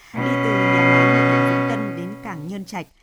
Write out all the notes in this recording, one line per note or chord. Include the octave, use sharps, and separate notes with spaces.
B2 C#4